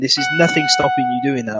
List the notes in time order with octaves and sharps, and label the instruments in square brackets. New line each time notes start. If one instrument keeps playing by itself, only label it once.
[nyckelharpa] F#5